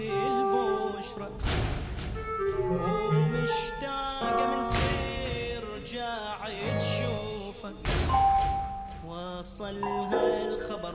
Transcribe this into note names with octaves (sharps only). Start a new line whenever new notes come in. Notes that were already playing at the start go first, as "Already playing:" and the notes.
G4
A4
G4
B2
F3
G#4
D#3
A#4
A5
A#3 F#4
G#2 D#3 C#5
G5 C6
F#5 B5
D#4 F#4 A#4 B4 F5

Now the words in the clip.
البشرة ومشتاقة من ترجع تشوفه. وصلها الخبر